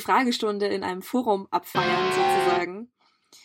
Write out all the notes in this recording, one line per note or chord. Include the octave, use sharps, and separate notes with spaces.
F#4 C5
G5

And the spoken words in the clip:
Fragestunde in einem Forum abfeiern sozusagen.